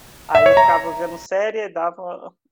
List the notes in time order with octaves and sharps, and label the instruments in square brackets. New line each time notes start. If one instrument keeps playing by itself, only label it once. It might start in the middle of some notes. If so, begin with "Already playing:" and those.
[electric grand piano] E5
C#5
A#5